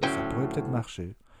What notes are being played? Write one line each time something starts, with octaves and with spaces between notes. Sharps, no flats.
D2 A2 F#3 C#4 G5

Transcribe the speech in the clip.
Ça pourrait peut-être marcher.